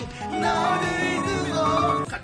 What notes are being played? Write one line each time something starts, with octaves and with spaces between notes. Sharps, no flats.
G#3 G#5
F#5
G#3
A5
G#1 B5
D6
E3 C#6
E3
F#2
F#2 C#6
D3
G#1
D3 C#6
D3 D6
C#6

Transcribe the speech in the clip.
너를 두고